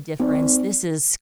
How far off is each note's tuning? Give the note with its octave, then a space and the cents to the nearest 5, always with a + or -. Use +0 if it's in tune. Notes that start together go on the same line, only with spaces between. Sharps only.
C4 -30 D#4 +0 D5 +0